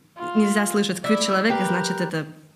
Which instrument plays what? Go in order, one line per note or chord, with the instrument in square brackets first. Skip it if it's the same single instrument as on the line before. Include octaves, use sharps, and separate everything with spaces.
[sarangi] F4
[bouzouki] E4 [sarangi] D5
[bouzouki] G4 B4 [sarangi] A#4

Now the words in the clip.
Нельзя слышать квир-человек, и значит, это